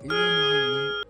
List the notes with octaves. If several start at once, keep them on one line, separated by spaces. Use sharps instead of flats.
G#4 F6